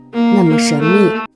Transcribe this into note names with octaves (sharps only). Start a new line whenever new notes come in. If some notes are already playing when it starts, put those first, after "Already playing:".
A#3
A#3
A3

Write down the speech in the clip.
那么神秘，